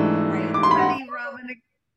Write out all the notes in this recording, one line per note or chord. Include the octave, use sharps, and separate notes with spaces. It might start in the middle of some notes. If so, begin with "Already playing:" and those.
Already playing: G#2 E3 A3 D4 E6
D6
C6
B5
F#5